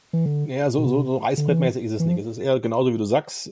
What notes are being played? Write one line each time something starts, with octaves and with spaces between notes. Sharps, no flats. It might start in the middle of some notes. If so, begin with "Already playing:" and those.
E3
D3
B2
C3
D3
E3
E3
F3